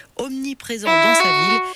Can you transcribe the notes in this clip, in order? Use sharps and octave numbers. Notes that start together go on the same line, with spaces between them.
E4
F#4